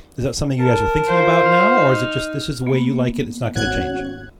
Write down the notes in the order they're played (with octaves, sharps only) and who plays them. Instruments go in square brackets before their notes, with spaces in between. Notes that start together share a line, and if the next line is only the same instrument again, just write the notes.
[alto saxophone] A#4 [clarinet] A5
[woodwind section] F4 C5
[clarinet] F6
[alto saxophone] D#4
[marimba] A#3 B3
[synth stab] G#1 F#6 G#6 [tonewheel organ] C#4 F#4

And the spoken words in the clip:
Is that something you guys are thinking about now, or is it just this is the way you like it? It's not going to change.